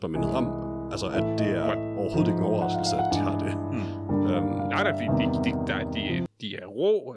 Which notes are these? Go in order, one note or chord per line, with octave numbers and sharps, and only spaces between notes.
C2 C3 E3 G#3 G#5
A2 E3 A3 E5
D#5
E5
G#2 F3 A3
F#5
F5
F5
F#5
G2 E3 G#3 G#5
G2 D3 G3 A#3
F5
F5
E5
E2 C3 D#3 G3 B3 E5
C3 F3